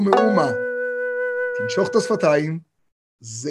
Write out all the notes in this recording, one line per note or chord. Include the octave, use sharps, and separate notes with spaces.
B3 B4 C#5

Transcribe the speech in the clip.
מאומה. תנשוך את השפתיים, זה